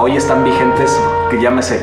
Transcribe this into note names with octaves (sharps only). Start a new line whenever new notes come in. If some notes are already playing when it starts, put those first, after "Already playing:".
A#4